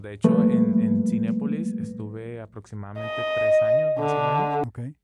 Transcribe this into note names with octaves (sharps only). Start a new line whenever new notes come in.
F3 G3 A3 A#3 B4
D#5
D3